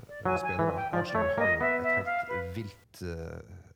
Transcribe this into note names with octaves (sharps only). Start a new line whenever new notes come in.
D5
F#3 G#5
G#5
E3
G5
F3 D5
D5
A3 C#5
A#3 D#5
B3 E5
E5
F5
B4